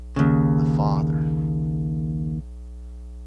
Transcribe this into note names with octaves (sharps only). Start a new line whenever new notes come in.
D#2 C#3